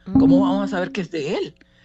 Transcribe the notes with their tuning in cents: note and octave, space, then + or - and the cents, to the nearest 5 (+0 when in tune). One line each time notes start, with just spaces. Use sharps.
C#4 -45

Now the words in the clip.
¿Cómo vamos a saber que es de él?